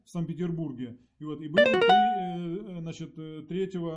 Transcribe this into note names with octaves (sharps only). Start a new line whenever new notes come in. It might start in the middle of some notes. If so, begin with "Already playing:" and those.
D5
C5
F#4
A#4
F#5